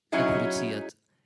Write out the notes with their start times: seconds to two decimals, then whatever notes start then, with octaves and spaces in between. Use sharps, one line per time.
0.12 F#3 C#4 D#4 E4 G#4